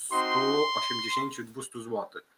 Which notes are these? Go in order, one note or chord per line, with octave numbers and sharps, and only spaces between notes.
C4 D#4 F#4 C6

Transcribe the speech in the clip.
180-200